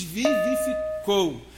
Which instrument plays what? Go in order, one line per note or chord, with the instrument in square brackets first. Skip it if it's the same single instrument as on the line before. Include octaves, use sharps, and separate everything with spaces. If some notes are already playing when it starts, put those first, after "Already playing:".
[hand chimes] D#5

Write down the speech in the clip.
vivificou,